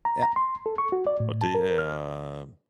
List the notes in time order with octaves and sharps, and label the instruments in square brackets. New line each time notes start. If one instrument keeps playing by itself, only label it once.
[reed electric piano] A#5
A#5
C6
A4
C#6
F#4
D5
A2
A5
A#4
F6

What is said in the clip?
Ja, Og det er